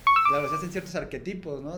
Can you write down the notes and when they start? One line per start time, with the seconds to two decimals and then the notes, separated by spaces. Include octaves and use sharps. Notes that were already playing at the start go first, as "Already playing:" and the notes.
0.07 C#6
0.16 E6
0.25 D6